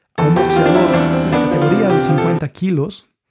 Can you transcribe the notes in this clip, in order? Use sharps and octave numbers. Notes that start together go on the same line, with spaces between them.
E2 A4
E2 G4
G4
C4 F4
D4
G3 E4
C4
E2 D4
C4
B3 D4
F3
F4
C3
C3 G4
F3
A4